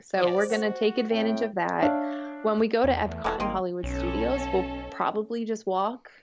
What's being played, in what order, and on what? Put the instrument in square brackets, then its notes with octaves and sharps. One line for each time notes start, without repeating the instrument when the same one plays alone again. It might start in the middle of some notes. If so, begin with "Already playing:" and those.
[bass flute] C5 [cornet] D5
[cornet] F#4
[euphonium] A2 [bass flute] C4 [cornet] G5
[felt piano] D4 C#5 D5 E5 F5
[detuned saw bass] E2
[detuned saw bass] E2 [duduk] A3
[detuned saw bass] E1 [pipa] E3 G#3 A3 [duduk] A4
[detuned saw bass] G#1 [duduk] A#3 [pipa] D#5 G5 C6
[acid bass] B1 [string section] C#4 A4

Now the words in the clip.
So Yes. we're going to take advantage of that. When we go to Epcot and Hollywood Studios, we'll probably just walk.